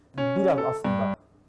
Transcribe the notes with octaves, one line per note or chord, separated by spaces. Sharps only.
C#4
C#4
A4
G2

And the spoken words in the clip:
Biraz aslında